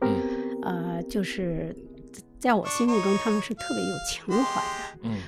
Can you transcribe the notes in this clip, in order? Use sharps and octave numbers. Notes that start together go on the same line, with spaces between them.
B3 C4 G4 A#4
D4 C#6
D#4 C#5 C#6
F5
G#3 G4 C6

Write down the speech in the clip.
嗯呃，就是在我心目中，他们是特别有情怀的，嗯。